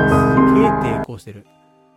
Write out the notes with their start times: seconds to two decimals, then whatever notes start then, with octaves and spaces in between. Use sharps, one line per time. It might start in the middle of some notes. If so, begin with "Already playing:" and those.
Already playing: C2 D#3 G#3 G6
0.11 C2 D#6
0.37 C3 C6
0.63 C3 G#5